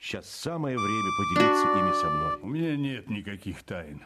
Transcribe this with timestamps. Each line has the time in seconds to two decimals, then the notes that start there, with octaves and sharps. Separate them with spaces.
0.77 D6
1.36 D4 F#4 D5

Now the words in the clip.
сейчас самое время поделиться ими со мной. У меня нет никаких тайн.